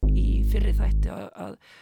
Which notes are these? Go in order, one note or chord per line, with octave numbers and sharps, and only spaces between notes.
G#1